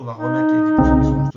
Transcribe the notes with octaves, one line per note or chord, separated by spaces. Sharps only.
D#4
C2 C#3 C4